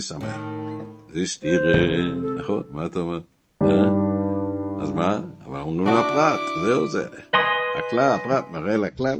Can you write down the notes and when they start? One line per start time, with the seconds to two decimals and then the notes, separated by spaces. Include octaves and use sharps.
0.21 A2 D#3
1.42 C5
1.74 C3 G#3
1.92 A4
2.22 A4
3.61 G2 D#3 D4 G4
5.86 D4 E4 F#4 D6
7.33 B4 D#5 G#5 C6 D#6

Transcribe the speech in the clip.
שמח. זה סתירה, נכון? מה אתה אומר? אה? אז מה? אבל אומרים לפרט, זהו זה. הכלל, הפרט, מראה לכלל,